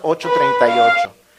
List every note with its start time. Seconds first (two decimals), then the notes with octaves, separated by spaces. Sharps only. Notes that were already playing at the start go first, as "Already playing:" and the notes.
0.25 B4
0.68 F5